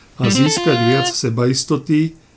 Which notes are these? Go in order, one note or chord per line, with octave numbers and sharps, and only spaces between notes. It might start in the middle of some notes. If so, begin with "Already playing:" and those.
G3
C4
A4
F4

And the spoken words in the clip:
a získať viac sebaistoty,